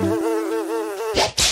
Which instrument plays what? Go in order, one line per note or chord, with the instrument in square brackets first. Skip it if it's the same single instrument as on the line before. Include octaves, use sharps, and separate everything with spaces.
[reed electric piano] E4